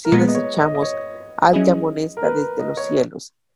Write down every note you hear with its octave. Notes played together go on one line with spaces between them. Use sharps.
A#4
A#2 G#3 B3 B4
D#5
C#5
D#5
D#5
C#5
F#3 C#4 E4 G#4 D#5
A#4
B4
D#5
C#5